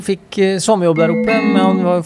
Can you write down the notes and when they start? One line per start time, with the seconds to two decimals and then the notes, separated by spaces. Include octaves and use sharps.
0.96 A3 B4
1.27 F#3 G#3 A3 C4 C#4 A#4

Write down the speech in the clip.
fikk eh, sommerjobb der oppe, men han var jo